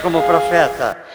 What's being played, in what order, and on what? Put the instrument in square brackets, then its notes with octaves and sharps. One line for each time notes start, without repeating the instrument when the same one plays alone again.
[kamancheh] G#4 F5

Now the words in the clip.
como profeta,